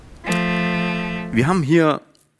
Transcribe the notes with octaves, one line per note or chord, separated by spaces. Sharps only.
F3 A3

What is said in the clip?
Wir haben hier